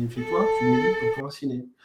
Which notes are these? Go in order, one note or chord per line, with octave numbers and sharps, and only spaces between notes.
A4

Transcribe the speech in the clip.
Il me fait Toi, tu médites pour t'enraciner.